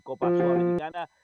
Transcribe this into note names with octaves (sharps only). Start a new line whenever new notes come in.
F3
F3
F3